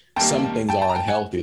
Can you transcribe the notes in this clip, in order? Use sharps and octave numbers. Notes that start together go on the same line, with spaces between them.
D#2 D#3 G3 A#3 G5 A5
G5 A5
G5 A5
A#5
G5 A5
F#5 G#5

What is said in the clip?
some things are unhealthy.